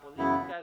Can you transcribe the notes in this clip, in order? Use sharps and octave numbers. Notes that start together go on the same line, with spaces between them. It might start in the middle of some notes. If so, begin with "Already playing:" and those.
F#2 C#3 E3 B3 E4